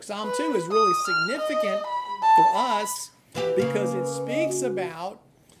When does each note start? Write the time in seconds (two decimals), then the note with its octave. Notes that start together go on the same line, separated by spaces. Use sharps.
0.24 B4
0.71 D#6
1.07 F6
1.37 D#5
1.87 B5
2.22 A5
2.56 B5
3.35 E3 F#4 G4 B4
3.59 C#3 A#3
4.28 D#5
4.48 F#4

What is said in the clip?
Psalm 2 is really significant for us because it speaks about